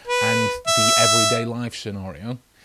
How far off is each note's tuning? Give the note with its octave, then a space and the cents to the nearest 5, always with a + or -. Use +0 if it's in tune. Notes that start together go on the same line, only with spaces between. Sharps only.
B4 +0
E5 +5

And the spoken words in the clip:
and the everyday life scenario